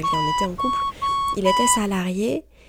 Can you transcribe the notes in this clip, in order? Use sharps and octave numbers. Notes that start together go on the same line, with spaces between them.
C#6
B5
C#6
C#6
B5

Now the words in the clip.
quelqu'un, on était en couple, il était salarié,